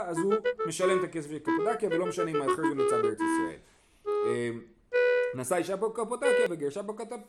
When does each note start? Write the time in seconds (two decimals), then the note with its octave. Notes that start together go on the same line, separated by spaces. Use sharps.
0.16 E4
0.30 A4
0.45 B4
0.59 A4
0.82 F#4
1.47 E4
1.59 G#4
1.68 A4
1.91 B4
2.05 A4
2.19 A4
2.34 A4
2.48 F#4
2.63 E4
2.77 G#4
2.90 A4
3.03 G#4
3.20 E4
4.07 G#4
4.94 B4
6.24 B4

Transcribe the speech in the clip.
אז הוא משלם את הכסף של קפוטקיה ולא משנה אם אחרי זה הוא נמצא בארץ ישראל. אה, נשא אישה פה קפוטקיה וגרשה פה